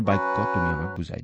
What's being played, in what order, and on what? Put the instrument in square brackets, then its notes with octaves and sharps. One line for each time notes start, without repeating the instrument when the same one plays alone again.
[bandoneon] F#3 C#4 F#4 B4